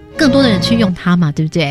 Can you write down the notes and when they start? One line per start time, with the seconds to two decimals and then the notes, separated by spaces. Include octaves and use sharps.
0.16 C2 A#2 F3 C#5